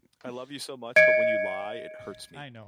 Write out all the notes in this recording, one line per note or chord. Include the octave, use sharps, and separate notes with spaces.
D#5 G#6 C#7 D7